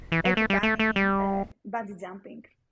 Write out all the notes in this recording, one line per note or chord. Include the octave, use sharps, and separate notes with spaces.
E3
F#3
A3
G3
A3
A3
G3